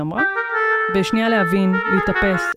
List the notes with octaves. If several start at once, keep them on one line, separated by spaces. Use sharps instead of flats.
G4
A#4
A4
A4
A#4
A4
G#4
F#4
F4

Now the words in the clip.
אמרה. בשנייה להבין, להתאפס,